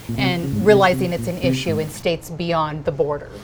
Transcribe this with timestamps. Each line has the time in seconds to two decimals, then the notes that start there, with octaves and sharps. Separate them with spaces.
0.09 A#2
0.18 C3
0.43 C#3
0.52 G#2
0.61 A#2
0.68 C3
0.93 C3
1.19 A#2
1.44 C3
1.68 G#2